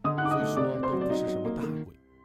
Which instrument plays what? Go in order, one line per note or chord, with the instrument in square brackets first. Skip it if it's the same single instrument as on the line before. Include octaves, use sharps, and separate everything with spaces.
[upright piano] D3 D#5 D#6
F#5 F#6
D#4 D6
D#5 D#6
A3
C3 D5 D6
C4
C5 C6
F#3
D5
F#3 D#4 D#5
F#3
A#3
D#3